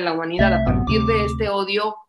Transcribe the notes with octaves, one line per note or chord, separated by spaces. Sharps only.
C2 A3 E5
A1 F#2 C3 B3
D2 C3 A3 D6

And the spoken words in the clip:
la humanidad a partir de este odio